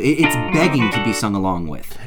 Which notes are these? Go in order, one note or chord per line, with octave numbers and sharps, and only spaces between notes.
D4 F4 A4 D#5 A#5
F#3 F4
D3 E3 A#3 C4 D#4
F3 F#4 B4
D4 F#4 A4 F#5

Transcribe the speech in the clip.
It's begging to be sung along with.